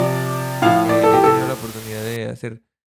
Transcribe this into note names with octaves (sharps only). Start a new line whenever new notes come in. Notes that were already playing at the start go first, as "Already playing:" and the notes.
Already playing: C3 F3 D5
A2 F3 F5
D5
A4
G4
A4